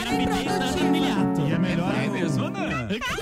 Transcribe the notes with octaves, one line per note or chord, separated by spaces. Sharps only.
C#3 F#3 A3 C#4 F#4
C#3 F#3 A3 C#4 F#4
C#3 F#3 A3 C#4 F#4
C#3 F#3 A3 C#4 F#4
C3 D#3 G3
C3 D#3 G3
C3 D#3 G3
D#3 G3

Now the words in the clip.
Improdutiva. E é melhor É eu- mesmo, Ana?